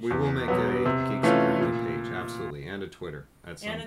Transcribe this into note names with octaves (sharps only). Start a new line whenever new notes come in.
E2
B2 F#3 B3
C3
E3 A3 C#4 F4
A#2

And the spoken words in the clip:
we will make a Geeks Apparently page, absolutely, and a Twitter at some and a